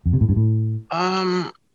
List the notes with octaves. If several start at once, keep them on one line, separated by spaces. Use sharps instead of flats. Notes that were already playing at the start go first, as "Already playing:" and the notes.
F2
C3
A2
G2
A2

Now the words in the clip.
um,